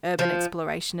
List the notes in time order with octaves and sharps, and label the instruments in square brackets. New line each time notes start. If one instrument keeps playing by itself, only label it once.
[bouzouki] F3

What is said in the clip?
urban exploration